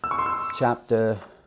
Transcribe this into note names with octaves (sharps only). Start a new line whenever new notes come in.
E6
C#6
C6
E6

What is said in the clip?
chapter